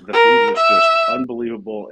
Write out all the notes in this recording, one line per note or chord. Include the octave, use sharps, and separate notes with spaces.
A#4
E5